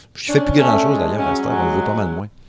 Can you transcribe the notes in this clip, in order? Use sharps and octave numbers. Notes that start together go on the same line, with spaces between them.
C#4 D4
A3 C#4
G#3
F#3 C#4
F#3 G#3